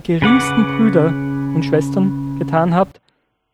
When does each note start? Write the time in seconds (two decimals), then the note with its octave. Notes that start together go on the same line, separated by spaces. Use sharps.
0.22 C#3 B4 F#5 D6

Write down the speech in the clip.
geringsten Brüder und Schwestern getan habt,